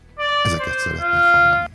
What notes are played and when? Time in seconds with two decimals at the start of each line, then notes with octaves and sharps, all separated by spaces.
0.19 D5
0.60 C5
1.01 F4